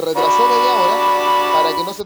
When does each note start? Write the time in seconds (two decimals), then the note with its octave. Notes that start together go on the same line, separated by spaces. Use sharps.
0.16 D4 F#4 B5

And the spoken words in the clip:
retrasó media hora para que no se